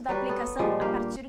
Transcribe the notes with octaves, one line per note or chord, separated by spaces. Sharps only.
F#3 G3 B4
B3 A4
A#2 F3 G3 G#3
G2 A#3 G4 F5